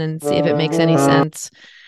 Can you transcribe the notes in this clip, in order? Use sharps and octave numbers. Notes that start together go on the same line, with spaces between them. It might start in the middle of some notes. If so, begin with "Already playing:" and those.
D3
D3
E3
C#3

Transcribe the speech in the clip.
and see if it makes any sense.